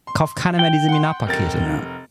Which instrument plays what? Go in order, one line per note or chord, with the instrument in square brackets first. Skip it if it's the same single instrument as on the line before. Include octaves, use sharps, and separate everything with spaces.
[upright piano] C6
[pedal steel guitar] G5
[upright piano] F#5 C6
F1 A#4 A6